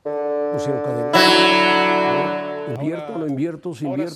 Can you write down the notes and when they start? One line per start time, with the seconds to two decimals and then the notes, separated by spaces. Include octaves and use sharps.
0.05 D3
1.13 F#3 E4